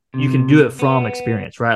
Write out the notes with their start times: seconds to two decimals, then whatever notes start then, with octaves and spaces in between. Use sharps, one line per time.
0.14 C3
0.79 B3